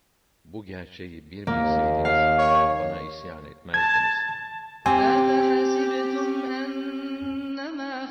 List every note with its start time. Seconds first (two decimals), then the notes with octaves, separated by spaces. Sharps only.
1.47 D#2 A#3
2.05 F5
2.38 C#5
3.74 A5 G#6
4.86 C4 G4 G#5